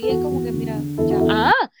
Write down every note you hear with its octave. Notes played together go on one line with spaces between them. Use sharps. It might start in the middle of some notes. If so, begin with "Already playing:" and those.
A4
E2 F#4
E2
D3
D3
E2 E4 A4
F#4
E2 E4 A4